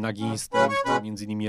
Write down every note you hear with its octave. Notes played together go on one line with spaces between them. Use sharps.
C#3 F#3 C#4
C#3 F#3 C#4 B4 B5
C#5 C#6
B2 G#3 C#4 B4 B5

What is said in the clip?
Nagi Instynkt, m.in.